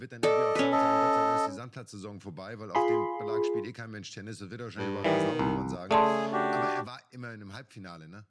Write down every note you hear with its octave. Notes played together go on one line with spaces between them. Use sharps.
A4 D5 D#5
C#4 B4
A4 D#5
F4 G#4 B5 C6
G2
D#3 E3 G3
C2
C#3 A3 G#4 D5 A5 C6
D4 F#4 G4